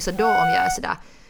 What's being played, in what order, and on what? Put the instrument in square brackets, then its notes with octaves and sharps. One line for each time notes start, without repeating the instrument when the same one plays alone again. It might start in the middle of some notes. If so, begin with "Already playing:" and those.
[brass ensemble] F#5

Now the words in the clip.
Så då om jag är sådär,